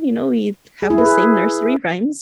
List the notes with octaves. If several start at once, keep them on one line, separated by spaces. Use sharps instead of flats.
G#4
E4
B4
G#4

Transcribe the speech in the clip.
You know, we have the same nursery rhymes.